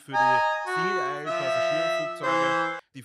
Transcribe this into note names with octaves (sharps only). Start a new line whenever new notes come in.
D#5 G#5 A#5
F#4
F3 E5
E3 C5